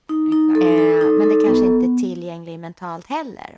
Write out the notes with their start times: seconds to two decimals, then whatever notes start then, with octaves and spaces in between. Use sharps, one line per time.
0.09 D#4
0.32 D#4
0.55 A4
0.78 A4
1.01 D#4
1.23 A4
1.46 B3